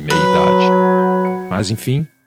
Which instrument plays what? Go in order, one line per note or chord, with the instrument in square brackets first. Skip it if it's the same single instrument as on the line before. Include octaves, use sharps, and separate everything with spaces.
[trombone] F#3 [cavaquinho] B4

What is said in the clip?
meia idade. Mas enfim,